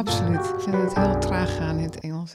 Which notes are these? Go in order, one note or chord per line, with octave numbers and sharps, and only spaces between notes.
G1 A#2 A#3 A4
F#4 G4 G5
F#3 G3 B4
B1 F#2 D4 G#4 A4 G5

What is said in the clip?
Absoluut. Ik vind het heel traag gaan in het Engels.